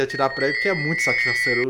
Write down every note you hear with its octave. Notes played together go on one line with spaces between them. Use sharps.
A#6
A#6
B6
C7
C#7
C7
A#6
B6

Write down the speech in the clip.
atirar prego que é muito satisfatório